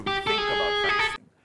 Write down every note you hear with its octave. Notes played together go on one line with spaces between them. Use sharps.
G4
A4
G#4
G4
G#4
A4